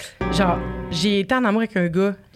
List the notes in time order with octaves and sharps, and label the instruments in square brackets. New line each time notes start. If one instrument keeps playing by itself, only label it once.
[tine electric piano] A#1 [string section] B2 D3 C4 [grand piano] F#3 [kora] G4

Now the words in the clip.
genre, j'ai été en amour avec un gars